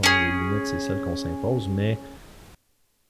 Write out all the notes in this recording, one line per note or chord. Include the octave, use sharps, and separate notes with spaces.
C#4 G#4